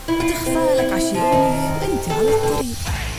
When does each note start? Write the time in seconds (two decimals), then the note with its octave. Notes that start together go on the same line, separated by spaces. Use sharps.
0.08 E4
0.20 F4
0.46 C4
0.78 E4
1.15 F3
1.32 D#3
1.82 G4
2.10 A4
2.28 G2
2.43 D3